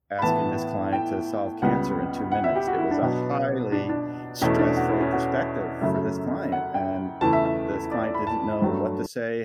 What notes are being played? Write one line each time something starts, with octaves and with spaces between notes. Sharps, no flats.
B5
A2 E3 B3 A5
G5
C#2 C#3 G3 B3 F#5
F#5
E5
G4
F#4
E4
D4
B2 F#3 B3
D4
D4
E2 B2 A3 C#4
D4
F#4
E4
C#4
F#4
F#2 C#3 F#3 A3 E5
F#5
G5
E2 C#3 E3 A3 A5
E5
E5
D5
D5
B5
A5
G2 F#3 A3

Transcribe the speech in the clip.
asking this client to solve cancer in two minutes. It was a highly stressful perspective for this client. And this client didn't know what to say,